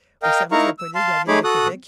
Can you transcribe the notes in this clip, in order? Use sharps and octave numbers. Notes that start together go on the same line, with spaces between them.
A#4 D#5 F5 G5
D#4 E4 A#4 F5 A#5 C#6
E6
F5 A5 C6
A3 D#4 G#4 C#5 B5 D6
F#4 A4 D#6 F#6